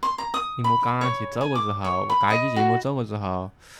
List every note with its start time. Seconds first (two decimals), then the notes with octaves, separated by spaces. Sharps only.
0.03 C6
0.18 A#5
0.34 D#6
0.64 B5
1.01 C#5
1.41 G#5
1.55 D6
1.84 C#5
2.10 B5
2.30 D#5
2.56 F#4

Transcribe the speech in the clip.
你莫讲起做过之后，我该期节目做过之后，